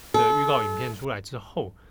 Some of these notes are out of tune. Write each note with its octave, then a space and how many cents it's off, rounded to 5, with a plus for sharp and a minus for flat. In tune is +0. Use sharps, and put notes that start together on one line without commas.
A4 -35